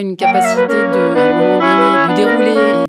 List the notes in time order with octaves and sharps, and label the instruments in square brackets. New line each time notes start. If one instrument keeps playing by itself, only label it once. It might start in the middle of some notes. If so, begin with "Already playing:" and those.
[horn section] F#3 A#3 [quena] G5
[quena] F#5
E5
B4
[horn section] A#3 C#4 [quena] A#4
[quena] B4
[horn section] B3 D4 [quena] B4
[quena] B4
[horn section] C#4 E4 [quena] C#5
[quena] B4
C#5
[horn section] B3 D4
[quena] A#4
B4
[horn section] A#3 C#4 [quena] A#4